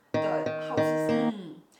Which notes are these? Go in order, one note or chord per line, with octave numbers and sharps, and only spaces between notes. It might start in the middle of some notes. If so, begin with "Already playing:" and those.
D#3
D#3
D#3
A#3